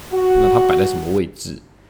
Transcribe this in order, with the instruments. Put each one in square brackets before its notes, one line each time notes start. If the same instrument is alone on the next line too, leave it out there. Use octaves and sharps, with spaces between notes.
[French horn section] F#4